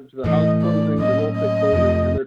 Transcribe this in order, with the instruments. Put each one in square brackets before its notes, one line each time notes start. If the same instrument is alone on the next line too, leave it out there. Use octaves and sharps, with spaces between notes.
[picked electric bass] A2 E3 A3 [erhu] D#5
[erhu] D5
[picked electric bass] A2 F#3 A#3 C#4 [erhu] D#5
[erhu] D#5
[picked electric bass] F2 C3 F3 A3